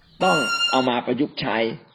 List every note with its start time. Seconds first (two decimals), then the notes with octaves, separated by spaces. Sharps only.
0.22 F6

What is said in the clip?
ต้องเอามาประยุกต์ใช้